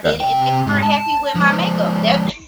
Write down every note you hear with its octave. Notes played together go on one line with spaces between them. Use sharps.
C3 G5
G#2
A5
F3 G#3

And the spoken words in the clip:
did it. They weren't happy with my makeup. That